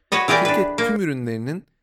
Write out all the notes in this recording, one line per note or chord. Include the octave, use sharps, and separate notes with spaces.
F#4 B4 C#5 D#5
E3 G4 G#4 A#4 D5
D4 B4
A#3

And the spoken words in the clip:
Şirket tüm ürünlerinin